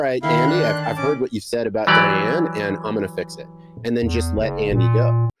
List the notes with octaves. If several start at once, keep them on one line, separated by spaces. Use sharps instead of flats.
D3 D#3 E4 F5
D4 F#6
C6
A5
C#4 D6
E3 F#3 G4 D5
E2
F#1
A#2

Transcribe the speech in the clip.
right, Andy, I've, I've heard what you've said about Diane, and I'm going to fix it. And then just let Andy go.